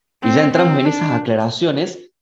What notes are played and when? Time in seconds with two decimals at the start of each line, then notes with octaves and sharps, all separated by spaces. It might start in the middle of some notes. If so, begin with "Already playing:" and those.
0.22 C4
0.54 C4
0.85 D4